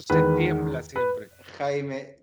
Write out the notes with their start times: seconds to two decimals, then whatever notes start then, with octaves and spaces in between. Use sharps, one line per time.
0.10 E2 D#3 G#3 B4
0.96 B4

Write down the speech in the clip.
se tiembla siempre. Jaime